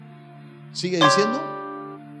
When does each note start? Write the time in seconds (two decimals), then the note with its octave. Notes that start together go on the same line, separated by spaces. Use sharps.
1.01 G3 G4 C#5 C6 G#6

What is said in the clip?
¿Sigue diciendo?